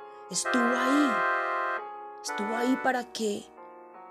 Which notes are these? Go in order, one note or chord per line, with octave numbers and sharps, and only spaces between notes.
F4 G4 C5 D#5 E5
D4 A4 B4 F#5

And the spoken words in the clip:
estuvo ahí, estuvo ahí para que